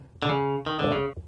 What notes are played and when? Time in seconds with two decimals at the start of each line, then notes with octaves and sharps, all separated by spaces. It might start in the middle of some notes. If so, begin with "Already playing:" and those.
0.22 D3
0.29 C#3
0.66 D#3
0.79 D3
0.92 C#3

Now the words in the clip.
권,